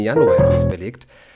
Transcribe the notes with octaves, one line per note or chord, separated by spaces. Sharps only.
A#4
C5
E1 C#5